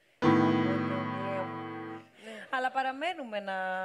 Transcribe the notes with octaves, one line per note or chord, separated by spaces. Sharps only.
A2 D#3 B3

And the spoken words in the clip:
Καμόνο ομιλία μου. Αλλά παραμένουμε να,